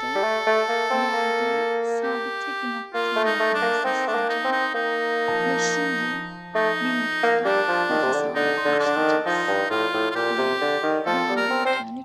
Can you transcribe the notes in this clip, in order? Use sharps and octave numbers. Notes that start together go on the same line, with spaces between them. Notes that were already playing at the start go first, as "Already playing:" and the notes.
Already playing: A4
G3
A3
A3
A#3
C4
A#3
G4
A#3 F4
A3
D#4
A3
D4
A#3
C4 D#4
A3 D4
A#3
D#4
C4
D#4
A#3 D#4
A3 D#4
A#3
G3 D4
F3
D#3
C3
D3
D3 D#4
D3
D4
D3
D#3
F3 D#4
G2
A2 F4
A2
F4
A#2 G4
C3
D3
D#3
F3 A4
G3
A#4
C4
C4 C5